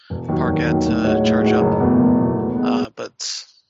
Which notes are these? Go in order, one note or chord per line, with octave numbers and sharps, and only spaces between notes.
E1
D#2 D#3 F#3
E1
D#2 D#3 F#3
A2
G#3 D#4 F#4 C#5
A2
G#3 D#4 F#4 C#5
F#1
E2 B2 A3
F#1
E2 B2 A3
B2
G#3 B3